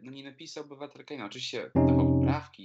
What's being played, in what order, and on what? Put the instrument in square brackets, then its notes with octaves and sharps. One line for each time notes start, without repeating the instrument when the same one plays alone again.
[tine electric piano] F2 C3 C#4 D#4